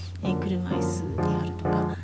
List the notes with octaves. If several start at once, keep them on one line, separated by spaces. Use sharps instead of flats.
F#2 D3 F3 A#3
F#2 D3 F3 A#3
D3 F3 G#3
D3 F3 G#3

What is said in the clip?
えー、車椅子であるとか、